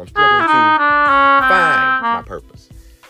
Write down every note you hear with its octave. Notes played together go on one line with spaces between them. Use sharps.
G#4
E4
D#4
D4
C#4
C4
A#3